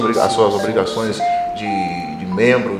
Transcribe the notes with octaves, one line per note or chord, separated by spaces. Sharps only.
D6
G5
D5
A4
F5
G5
B5